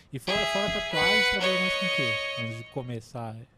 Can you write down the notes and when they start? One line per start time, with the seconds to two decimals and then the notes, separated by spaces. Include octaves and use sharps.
0.27 G#4 E5
0.93 B4 F#5
1.40 C#5 D#5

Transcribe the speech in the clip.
E fora, fora tatuagens, trabalhou mais com o quê? Antes de começar.